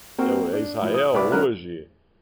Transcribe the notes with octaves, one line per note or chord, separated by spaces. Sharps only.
A#3 C4 F#4 A#4
D4
A2 F3
D#6
C2 B4 D5 B5 D6
F#3 C#4 A#4 F#6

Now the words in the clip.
é, é Israel hoje,